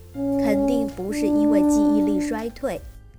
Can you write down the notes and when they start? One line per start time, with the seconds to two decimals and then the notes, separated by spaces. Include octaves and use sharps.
0.17 C#4
1.11 D4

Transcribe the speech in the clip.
肯定不是因为记忆力衰退，